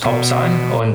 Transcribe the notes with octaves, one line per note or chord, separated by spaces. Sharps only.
B2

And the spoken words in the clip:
top sein und